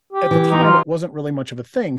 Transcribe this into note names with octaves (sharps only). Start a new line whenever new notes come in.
G4
E3
D#4
F4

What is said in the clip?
at the time it wasn't really much of a thing.